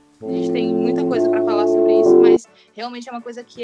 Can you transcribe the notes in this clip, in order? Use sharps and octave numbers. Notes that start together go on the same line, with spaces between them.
A2 F3 C4 F4
A2 A3 D4 F4
D3 G3 C4 F4